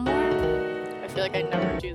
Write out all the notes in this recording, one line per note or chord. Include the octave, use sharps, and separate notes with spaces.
C#3 A3 D#4 F#4
C#3
D#3
C#3
D#3
D#3 F3 A3 C#4
F#3